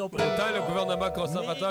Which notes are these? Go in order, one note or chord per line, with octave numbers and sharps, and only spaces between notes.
A#4 B4 D5 E5 F#5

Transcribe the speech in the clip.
ont promis Autant que le non. gouvernement conservateur